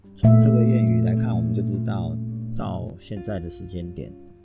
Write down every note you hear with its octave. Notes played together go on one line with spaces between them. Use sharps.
A#2 A3 E5